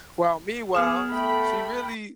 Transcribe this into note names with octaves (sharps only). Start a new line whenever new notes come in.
B3 G#4 F6 E7
A3 A4 G5 B5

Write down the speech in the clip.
While meanwhile, she really